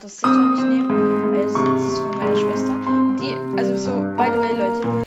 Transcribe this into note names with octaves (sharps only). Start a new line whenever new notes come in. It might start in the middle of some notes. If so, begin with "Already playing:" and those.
C4 D#6
C4
G#2
G#2
C3 C#6
C3
G#2
C4
C4 C6
C3
G3
G2
A#3 A#5
A#3
A#2